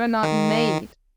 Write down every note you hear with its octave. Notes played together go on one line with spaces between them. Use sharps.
D#3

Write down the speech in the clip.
are not made